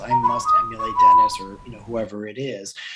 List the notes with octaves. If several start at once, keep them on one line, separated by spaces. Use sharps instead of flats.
A#5
B5
C#6
D#6
C#6
B5